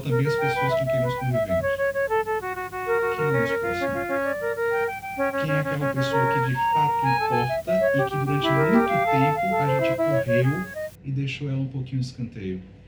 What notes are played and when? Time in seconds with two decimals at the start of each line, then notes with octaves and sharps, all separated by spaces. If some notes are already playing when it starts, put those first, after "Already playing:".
0.09 A#4
0.24 A#4
0.39 G5
0.55 B4
0.70 E5
0.86 E5
1.01 B4
1.17 G5
1.32 E5
1.48 E5
1.62 C#5
1.78 C#5
1.93 C#5
2.08 A4
2.25 A4
2.41 F#4
2.56 F#4
2.71 F#4
2.87 A#4
3.02 F#4
3.17 A#4
3.33 C#4
3.49 A#4
3.63 F4
3.79 C#4
3.94 F4
4.09 C#4
4.25 D5
4.40 A#4
4.56 A#4
4.72 G5
4.87 G5
5.02 G5
5.17 C#4
5.32 C#4
5.48 C#4
5.65 C#4
5.79 C#4
5.95 C#4
6.11 A#4
6.25 C#5
6.41 C#5
6.56 A#5
6.72 A#4
6.88 A#4
7.03 G#5
7.19 A4
7.33 G#5
7.49 E5
7.64 E5
7.80 C#5
7.96 G4
8.10 G4
8.26 G4
8.42 E4
8.56 A#4
8.73 G4
8.88 F5
9.03 A4
9.19 F5
9.34 F5
9.49 A4
9.65 C5
9.80 E4
9.96 E4
10.11 C#5
10.26 C#5
10.43 G#4
10.57 C#5
10.73 D#5